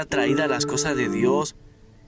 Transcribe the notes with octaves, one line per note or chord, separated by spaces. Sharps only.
D4 G4
D3 A4
D3 A4
D3 A4
D3 A4
D4 A4
G3 F4
D3 F4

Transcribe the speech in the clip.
atraída a las cosas de Dios